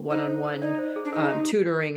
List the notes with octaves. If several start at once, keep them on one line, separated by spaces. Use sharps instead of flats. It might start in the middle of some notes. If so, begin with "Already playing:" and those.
D#4 C5
C5
A#4
D#4 D5
C5
G#4
D4
D#4 A#4
G4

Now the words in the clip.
one-on-one um, tutoring.